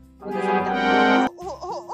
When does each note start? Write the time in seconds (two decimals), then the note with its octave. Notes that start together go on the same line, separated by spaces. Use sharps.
0.22 F#3 G3 B3 G4 G#4
0.67 G#3 C4 D4 A#4 F#5 G5